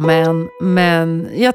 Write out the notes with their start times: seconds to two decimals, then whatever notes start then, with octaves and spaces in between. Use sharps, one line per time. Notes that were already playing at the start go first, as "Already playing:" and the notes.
0.04 B4